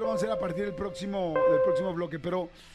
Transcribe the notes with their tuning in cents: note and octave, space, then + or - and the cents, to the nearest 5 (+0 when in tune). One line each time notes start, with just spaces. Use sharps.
C5 +20
C5 -10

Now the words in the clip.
Lo vamos a hacer a partir del próximo, del próximo bloque, pero